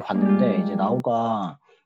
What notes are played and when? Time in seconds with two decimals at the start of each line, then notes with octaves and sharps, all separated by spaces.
0.14 A#3
0.18 G#3
0.21 G3
0.25 G4
0.29 F4